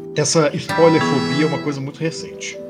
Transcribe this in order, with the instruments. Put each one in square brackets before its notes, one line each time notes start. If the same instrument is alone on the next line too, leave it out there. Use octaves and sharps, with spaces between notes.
[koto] G3 [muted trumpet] E5
[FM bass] E3 [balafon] B3 G#4 C#6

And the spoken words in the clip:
essa spoilerfobia é uma coisa muito recente.